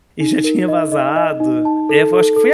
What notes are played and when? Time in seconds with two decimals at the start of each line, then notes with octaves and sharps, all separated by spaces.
0.20 D#4
0.44 A#4
0.68 D#5
0.92 D#5
1.16 D#5
1.40 D#4
1.65 A5
1.89 A4
2.13 A4
2.37 A4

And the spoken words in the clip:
e já tinha vazado. É, eu acho que foi em